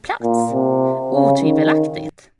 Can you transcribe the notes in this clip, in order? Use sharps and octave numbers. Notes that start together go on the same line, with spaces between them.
A#2
C3
C#3
D#3